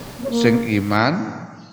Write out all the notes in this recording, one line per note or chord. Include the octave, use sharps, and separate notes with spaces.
B3
C#5
A#3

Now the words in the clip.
Sing iman